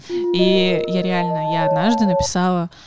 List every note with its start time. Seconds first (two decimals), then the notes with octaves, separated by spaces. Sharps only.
0.09 F4
0.24 F4
0.39 D#5
0.55 A#4
0.70 A#4
0.85 A#4
1.00 D#5
1.15 A5
1.30 D#5
1.45 A5
1.60 C#5
1.75 F5
1.90 A5
2.06 C#5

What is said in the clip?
И я реально, я однажды написала